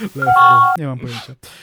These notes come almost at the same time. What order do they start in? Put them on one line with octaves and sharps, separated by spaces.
F6 F#5 G5 C#6